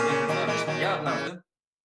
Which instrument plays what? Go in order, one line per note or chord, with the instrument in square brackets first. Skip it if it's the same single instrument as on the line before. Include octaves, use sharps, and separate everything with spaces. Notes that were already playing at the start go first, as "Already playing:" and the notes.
Already playing: [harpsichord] A#2 A#3 C#4
[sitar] C#3
D#3 F#3
E3 G#3
D#3 F#3
C#3 E3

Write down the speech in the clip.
нет, не знаю. Значит, я однажды